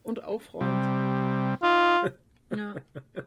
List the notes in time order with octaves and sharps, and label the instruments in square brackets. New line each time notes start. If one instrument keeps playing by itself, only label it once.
[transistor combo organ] C3 G3
[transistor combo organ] D#4 [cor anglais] F4